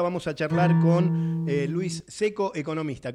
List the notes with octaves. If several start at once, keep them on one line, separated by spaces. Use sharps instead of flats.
E3 A#4 A6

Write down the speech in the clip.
Vamos a charlar con eh, Luis Seco, economista.